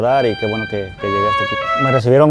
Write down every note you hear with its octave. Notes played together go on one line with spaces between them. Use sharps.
G5
C#5
E5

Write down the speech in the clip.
dar y qué bueno que, que llegué a este equipo. Me recibieron